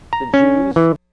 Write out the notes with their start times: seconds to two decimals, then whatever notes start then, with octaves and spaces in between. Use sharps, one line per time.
0.13 A#5
0.34 C#4
0.76 E3